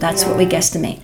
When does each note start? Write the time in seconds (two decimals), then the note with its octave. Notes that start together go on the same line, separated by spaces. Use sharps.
0.08 G3
0.13 C4
0.18 F#3
0.24 A#2